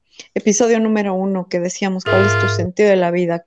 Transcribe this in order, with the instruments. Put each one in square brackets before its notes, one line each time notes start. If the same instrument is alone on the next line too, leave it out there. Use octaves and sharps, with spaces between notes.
[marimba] G#2 [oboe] F4 [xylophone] G#4 A#4 E5